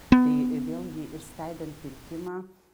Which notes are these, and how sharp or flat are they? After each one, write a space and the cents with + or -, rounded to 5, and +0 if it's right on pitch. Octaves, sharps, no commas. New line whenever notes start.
B3 +20